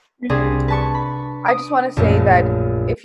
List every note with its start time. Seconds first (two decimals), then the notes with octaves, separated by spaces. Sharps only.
0.29 C2 C4 D4 G#4
0.68 B4 A5 C#6
0.95 B5
1.46 D#6 D7
1.96 A#1 F#2 A3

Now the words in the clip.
Mm-hmm. I just want to say that if